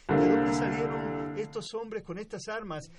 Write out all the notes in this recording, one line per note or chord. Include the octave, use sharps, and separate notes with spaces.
C2 D3 A#3